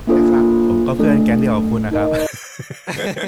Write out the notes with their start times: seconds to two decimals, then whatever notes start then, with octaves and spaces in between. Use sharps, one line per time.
0.07 A#3 D4 F4 A4 C5
0.99 A3 D4 A4
1.91 D#4 A#4 D#5